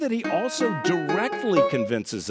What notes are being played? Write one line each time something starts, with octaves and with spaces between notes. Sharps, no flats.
D#4
D#4
F#4
G#4
G#4
C#5